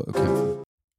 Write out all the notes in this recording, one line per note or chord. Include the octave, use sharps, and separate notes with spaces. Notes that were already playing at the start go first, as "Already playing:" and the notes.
C#3 E3 G3 C4 F4 G4
G4
G#4